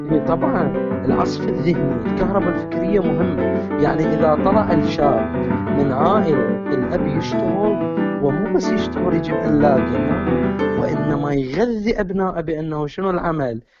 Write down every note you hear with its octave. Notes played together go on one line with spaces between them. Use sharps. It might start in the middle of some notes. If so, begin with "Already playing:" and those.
Already playing: D3
A3 C4
C3
F#3 C4 F#4
G3
C4 G4 B4
F#2
D3 G3 B3 F#4
D3
F#3 B3
C3
F#3 B3 E4
E2
D3 G3
A2
E3 A3 D4
E3
B3 E4
E3
G3 B3
F#2
F#3 C4 E4 A4
G3
D4 A4
E3
A3 C4
E2
D3 G3 C4
G2
D3 A3
E3
A3 E4 G4
E2
C3 F#3 B3
G2
D3 F#3 A3
A2
F#3 A3 C4 G4
G3
D4 A4 C5
G3
D4 F#4
E2
D3 G3 C4
B2
A3 E4
E3
B3 E4 B4
E3
G3 D4
G3
D4 G4
F#3
A3 D4 F#4
E2
D3 F#3 A3
E3
B3 E4 A4 C5
A2
F#3 A3 E4 B4
E2
D3 A3 C4
E2
C3 E3 B3 F#4
G3
D4 A4 C5
B2
A3 D4
E3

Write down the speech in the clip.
إيه طبعا العصف الذهني الكهرباء الفكرية مهمة يعني إذا طلع الشاب من عائلة الأب يشتغل ومو بس يشتغل يجيب علاقة لا وإنما يغذي أبنائه بأنه شنو العمل؟